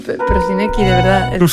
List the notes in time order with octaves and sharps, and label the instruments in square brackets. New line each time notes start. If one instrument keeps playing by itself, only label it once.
[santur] A#4 B4 A#5
[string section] B1 F#5